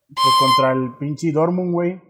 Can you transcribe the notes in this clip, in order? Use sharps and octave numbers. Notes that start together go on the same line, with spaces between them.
C6